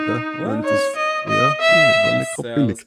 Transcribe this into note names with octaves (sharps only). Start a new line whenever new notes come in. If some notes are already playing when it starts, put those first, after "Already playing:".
Already playing: D#4
C#5
D#5
D#5
E5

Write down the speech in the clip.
Ja, Was? Ja, war nicht gerade billig.